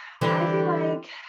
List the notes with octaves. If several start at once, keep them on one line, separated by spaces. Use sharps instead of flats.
D3 E3 G3